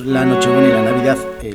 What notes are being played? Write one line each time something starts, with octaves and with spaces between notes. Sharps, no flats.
F#3 A3 F#4 C#5